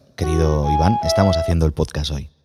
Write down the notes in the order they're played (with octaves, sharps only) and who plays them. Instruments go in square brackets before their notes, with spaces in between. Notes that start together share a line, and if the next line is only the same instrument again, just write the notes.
[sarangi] F#4
G#5
E5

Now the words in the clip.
querido Iván, estamos haciendo el podcast hoy.